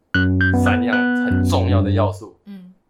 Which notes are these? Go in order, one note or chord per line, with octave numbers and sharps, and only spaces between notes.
F#2 F#6
G6
B3
F#6
B3 F#6
F#2
G2